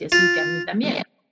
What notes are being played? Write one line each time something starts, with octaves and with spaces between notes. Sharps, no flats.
F4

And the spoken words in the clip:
y así, que a mí también.